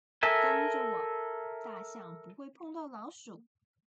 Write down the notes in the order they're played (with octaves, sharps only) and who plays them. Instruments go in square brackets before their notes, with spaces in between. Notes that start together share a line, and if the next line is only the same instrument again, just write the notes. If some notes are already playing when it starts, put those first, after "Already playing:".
[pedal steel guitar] A4 A#4 E5 G#5